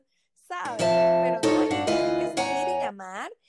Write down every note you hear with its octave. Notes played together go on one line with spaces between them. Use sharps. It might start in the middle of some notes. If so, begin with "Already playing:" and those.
G2
C3 F3 C5 E5 A5
D#4 F4 A4 C5 C#5
G2 D4 F#4 F#5
D2 E3 F4 B4 D#5
E2 C#5 F#5 G#5 A#5